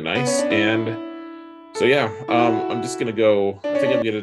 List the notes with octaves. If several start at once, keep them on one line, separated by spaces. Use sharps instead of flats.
B3
C#4
D4
E4
A4
E4
F#4
D4
C#4
D4